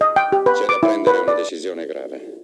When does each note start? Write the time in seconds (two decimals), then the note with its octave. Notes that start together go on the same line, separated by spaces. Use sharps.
0.01 D#5
0.16 G5
0.32 G4
0.46 B4
0.69 D6
0.83 E4
1.07 B4
1.28 D5